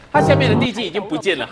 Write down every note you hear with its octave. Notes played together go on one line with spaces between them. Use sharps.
G#1 G2 D#3 G5
A#2 F3